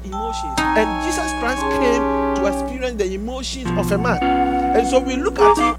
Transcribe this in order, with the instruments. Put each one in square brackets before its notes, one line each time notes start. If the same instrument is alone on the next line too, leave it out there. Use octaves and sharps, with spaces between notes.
[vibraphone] G5 A5 E6
[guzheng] D#4 [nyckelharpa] C#5 G#5
[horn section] C#4 G4 [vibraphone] G#4 A5 C6
[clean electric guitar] B2 F3
[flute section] F#5
[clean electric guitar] B3 C#4 F4
[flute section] G#4 A#5 D6
[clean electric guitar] D#4 E5 F5 [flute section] D6